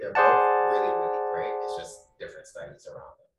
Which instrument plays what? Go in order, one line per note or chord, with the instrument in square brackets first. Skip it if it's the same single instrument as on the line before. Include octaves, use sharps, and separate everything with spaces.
[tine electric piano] G#4 C5 D5 F#5 A5